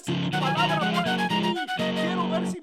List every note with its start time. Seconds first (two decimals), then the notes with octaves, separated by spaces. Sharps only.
0.08 C#3 F3
0.33 D#3 F#3 F#5
0.41 A#5
0.46 G#5
0.57 D#3 F#3 A#5
0.69 G#5
0.81 F3 G#3 F#5
0.94 F5
1.06 F#3 A#3 F#5
1.18 G#5
1.30 F3 G#3 A#5
1.43 A#5
1.55 F#5
1.68 F#5
1.79 F#3 A#3 D#5
1.96 D#5